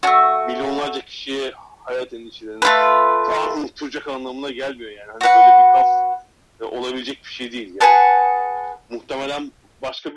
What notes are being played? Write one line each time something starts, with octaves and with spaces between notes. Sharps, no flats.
A3 D4 F#4
A3 F4 B4
F#4 B4 F#5
G#4 B4 F#5 A5